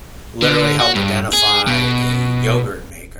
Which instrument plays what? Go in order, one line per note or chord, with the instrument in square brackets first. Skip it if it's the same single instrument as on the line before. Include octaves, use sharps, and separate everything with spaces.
[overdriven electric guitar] D3
F#4
G2
G#4
B2